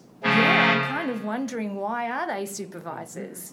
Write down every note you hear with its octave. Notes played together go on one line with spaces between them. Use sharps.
C#3 F3 A3 C#4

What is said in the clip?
yeah, I'm kind of wondering why are they supervisors?